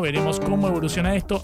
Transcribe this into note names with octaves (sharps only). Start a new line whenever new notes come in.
G2 G3 G4
D3
E2
B2